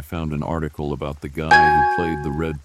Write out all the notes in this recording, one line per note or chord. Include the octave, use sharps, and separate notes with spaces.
F#4 G#5 G6 G#6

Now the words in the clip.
found an article about the guy who played the Red